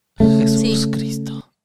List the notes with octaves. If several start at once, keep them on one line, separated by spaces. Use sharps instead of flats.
C#3 A3